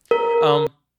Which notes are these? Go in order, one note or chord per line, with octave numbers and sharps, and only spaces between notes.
A#4